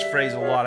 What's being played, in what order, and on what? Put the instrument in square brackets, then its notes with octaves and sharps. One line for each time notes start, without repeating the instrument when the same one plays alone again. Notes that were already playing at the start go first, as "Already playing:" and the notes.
Already playing: [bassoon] G3 [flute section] E5
[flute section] F4 G#4 C#5 F5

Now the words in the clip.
phrase a lot.